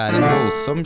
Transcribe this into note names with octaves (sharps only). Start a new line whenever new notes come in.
F3
D4
D3
A3